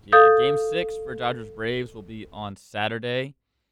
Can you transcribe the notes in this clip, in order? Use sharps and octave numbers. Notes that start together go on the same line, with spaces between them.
A4 F5 D#6 G6